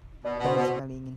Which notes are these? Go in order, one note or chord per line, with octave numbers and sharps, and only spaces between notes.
B2 D5
B2
C5
B2